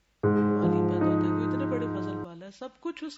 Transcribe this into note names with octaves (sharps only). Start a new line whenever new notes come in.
G#2
F3
D#4